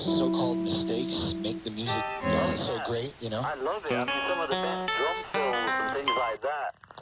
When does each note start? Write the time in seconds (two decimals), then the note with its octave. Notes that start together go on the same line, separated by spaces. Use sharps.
0.06 F#3 E4
1.86 G4 D#5 A5 E6
2.22 E2 G#2 C4 C#4 C#5 C6
3.91 B2
4.08 C#4
4.52 F#3
4.88 A4
5.34 G3
5.53 B3
5.67 C4
6.08 C6